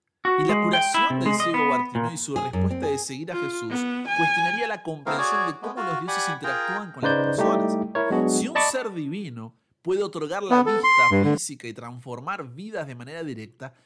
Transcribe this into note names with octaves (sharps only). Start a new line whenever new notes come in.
F#4
G#3
G5
E4
C3
G#3
D#5
B3
A#2
G#4
F#2
C4
G#4
F4
B3
G#5
A3 B3 C4 E4 A#4 F5
F#4 G#4 C#5 D5
G#3 A3 B3
F4 F#4
G4 D5 F#5 G#5 B5
F4 G#4 A#4 G5 A#5
C#3 D#4 B4 C5 D5 G6
G3 A3 D#4 E4 G4
E4 A#4 C#5
F#3 G#3 B3 D4 F#4 G#4
D5 D#5 A5 B5 C#6 D6
B3
A4
C6
G2
D3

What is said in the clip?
Y la curación del ciego Bartimeo y su respuesta de seguir a Jesús cuestionaría la comprensión de cómo los dioses interactúan con las personas. Si un ser divino puede otorgar la vista física y transformar vidas de manera directa,